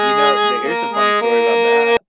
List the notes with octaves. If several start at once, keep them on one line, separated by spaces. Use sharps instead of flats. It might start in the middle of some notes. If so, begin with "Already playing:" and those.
Already playing: G#3 G#4
A#3 A#4
G#3 G#4
A#3 A#4